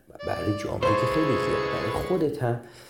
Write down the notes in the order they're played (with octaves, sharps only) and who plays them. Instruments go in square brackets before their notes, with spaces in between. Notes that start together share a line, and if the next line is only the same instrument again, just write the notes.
[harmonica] D5
[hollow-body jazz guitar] C#2 C5 [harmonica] G#3 B4 C#6 [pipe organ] E4 G#4 A4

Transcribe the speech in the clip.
برای جامعه که خیلی زیاده برای خودت هم